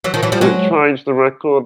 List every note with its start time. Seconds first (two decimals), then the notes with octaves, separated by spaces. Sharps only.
0.04 E3 F#3
0.14 D#3 F3
0.23 E3 F#3
0.32 F3 G3
0.41 F#3 G#3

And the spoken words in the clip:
Don't change the record.